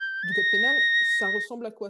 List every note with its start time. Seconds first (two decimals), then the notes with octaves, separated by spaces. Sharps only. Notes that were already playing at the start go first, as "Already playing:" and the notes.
Already playing: G6
0.23 A6
0.32 A#6